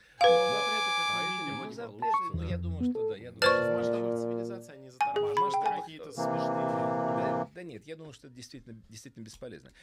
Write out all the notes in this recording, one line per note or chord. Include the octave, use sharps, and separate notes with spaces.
B4 F5 G#5 D6
A5
C#6
E2
F2
B3
A4
A#2 B4 C5 D5 A5 C#6 F6 A6
G#5
G#4
B5
G5
G#5
C3 E3 A#3